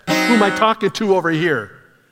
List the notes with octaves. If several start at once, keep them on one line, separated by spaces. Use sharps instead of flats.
F#3 C4 D#4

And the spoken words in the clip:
Who am I talking to over here?